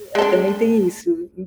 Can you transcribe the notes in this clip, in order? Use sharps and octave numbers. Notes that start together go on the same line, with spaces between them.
G#3 D4 A4